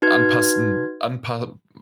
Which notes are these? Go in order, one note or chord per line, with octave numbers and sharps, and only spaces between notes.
D#4 F#4 B4 G#6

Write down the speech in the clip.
anpassen, anpa